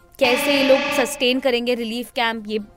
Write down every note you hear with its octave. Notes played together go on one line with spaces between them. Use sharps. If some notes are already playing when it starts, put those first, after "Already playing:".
C#4 D4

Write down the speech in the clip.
कैसे लोग सस्टेन करेंगे रिलीफ कैंप ये